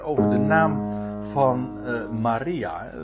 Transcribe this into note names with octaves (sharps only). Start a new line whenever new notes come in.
G#2 G#3